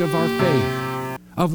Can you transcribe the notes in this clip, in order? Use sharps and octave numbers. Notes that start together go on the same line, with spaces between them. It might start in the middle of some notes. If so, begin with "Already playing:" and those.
Already playing: G4
A#2
C3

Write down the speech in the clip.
of our faith, of